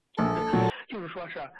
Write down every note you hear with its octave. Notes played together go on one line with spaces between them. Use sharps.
A#1 A4
A#2 F#3